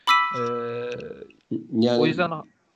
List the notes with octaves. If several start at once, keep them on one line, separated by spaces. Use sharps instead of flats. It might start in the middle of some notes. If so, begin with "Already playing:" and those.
B5 D6 E6 B6 D#7